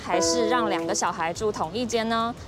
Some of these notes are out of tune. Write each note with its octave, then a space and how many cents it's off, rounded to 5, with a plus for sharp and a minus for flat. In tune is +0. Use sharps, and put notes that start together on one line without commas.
E4 +15 B4 +0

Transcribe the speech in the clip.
还是让两个小孩住同一间呢？